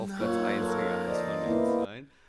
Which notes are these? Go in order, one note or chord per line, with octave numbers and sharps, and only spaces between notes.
A#3 D#4 F4 C#5
A4 A#4 C#5
C5 D5 D#5
A#3 B3 E4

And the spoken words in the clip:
auf Platz 1 gegangen ist von den zwei